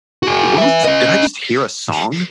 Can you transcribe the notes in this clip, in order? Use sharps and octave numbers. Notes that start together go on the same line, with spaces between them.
F#4 G#4
B4 E5
C#4 D#5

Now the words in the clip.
What was? Did I just hear a song?